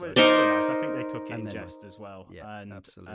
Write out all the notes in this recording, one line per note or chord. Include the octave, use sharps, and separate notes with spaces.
D#4 A#4 C5 D5